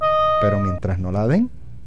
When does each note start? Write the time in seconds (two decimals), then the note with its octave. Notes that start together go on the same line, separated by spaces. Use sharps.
0.02 D#5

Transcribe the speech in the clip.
pero mientras no la den,